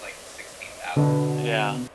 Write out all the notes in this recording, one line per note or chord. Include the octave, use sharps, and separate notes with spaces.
B2 D3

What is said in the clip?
like sixteen thousand. Yeah,